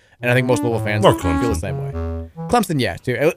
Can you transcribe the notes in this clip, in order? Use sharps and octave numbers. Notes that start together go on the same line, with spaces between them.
A#2
C3
D4
A2
E4
C#4
C#3
E2
E3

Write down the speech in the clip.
And I think most Louisville fans feel the same way. Clemson, yeah, too.